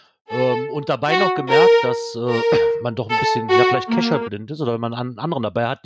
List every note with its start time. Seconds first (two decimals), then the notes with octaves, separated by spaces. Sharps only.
0.29 A4
1.09 F#4
1.49 A#4
2.30 A#4
3.09 A4
3.49 F#4
3.89 A#3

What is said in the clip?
Ähm, und dabei noch gemerkt, dass äh, man doch ein bisschen, ja, vielleicht Kescherblind ist oder wenn man einen anderen dabei hat,